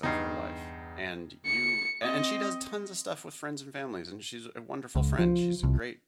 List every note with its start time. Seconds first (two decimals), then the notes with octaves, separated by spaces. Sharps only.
0.03 E2 G2 D#4 C7
1.46 C#7
2.03 C4 D#5
4.96 C#2
5.19 F3
5.63 C2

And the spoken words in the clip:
of her life, and you and she does tons of stuff with friends and families, and she's a wonderful friend. She's a great